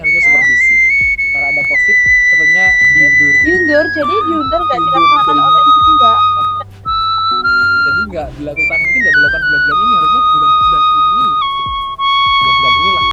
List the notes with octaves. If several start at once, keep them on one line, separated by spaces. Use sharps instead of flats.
C#7
C7
B6
C7
C#7
C#7
B6
A#6
G#6
D6
D#6
E6
D#6
D#6
D6
D#6
E6
F6
D7
C#7
C7
A#6
F#6
G6
F#6
D#6
C#6
C#6